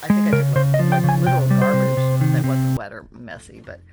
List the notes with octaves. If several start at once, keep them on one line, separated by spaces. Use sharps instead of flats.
G#3
C#3 A#4
C#3 C5
D#5
F3
G5
C#3
G#5
C3 G5
G3
C5
C3
C3
D#3
C3